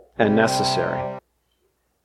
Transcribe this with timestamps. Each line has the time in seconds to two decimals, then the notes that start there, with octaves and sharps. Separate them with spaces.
0.19 C3 G3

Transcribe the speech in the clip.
and necessary.